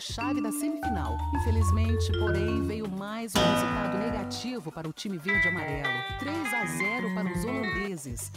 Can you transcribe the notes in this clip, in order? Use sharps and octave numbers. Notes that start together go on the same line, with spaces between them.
D4
E5
D#2
A5
A#5
F2
C#6
A4
F4
D#3
C#4
A1 B3
E4
D#3
G4
G3
G#4
E2
C6
F#3
F3
A3
F#4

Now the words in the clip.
chave da semifinal. Infelizmente, porém, veio mais um resultado negativo para o time verde-amarelo: 3 a 0 para os holandeses.